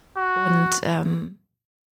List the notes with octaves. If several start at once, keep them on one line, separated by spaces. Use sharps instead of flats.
F#4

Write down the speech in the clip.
Und, ähm,